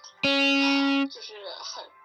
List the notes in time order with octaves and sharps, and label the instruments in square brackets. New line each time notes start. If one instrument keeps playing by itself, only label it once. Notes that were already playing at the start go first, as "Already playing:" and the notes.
[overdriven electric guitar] C#4